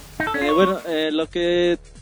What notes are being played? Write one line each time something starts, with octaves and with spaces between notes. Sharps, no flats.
D#4
A4
C#4
F4
C#5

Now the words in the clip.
Eh, bueno, eh, lo que